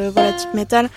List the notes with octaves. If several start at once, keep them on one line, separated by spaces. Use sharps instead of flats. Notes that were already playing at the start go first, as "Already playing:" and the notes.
F4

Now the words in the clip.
voilà, type métal.